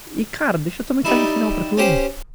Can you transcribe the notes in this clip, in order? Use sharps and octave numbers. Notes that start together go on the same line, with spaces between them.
G3 D#4 E4
C#4 G4 C5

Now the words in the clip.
E, cara, deixa a tua mensagem final pra turma.